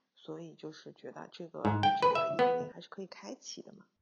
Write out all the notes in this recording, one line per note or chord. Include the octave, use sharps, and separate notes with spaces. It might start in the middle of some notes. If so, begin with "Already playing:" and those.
G#2
G5
B4
E5
B3